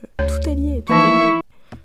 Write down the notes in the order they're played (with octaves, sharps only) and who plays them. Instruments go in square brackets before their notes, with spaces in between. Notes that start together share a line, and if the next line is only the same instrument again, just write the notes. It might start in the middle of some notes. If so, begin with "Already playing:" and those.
[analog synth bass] D2 [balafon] C#5
[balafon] E3 F3 D#4 [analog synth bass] A#3 [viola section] E4 [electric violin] E5 C#6